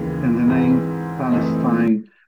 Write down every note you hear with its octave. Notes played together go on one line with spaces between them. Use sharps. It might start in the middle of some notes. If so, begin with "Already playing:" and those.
Already playing: D#2 C#3 E3 G#3
G#2 E3 C4
E3 A3 C4 D#4